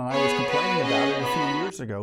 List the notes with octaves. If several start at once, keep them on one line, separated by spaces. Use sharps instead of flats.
B3 G#4 C#5
B3 F#4 B4
C#4 G#4 D#5
B3 D#4 F#4 B5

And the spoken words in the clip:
And I was complaining about it a few years ago.